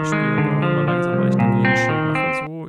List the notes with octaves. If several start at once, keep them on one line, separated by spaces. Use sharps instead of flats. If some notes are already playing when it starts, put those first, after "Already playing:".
Already playing: D#3
G#3
D3
F3
F3
C2
A#2
C4
D#3
C4